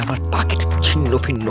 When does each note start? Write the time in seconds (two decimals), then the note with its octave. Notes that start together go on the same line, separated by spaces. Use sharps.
0.12 E2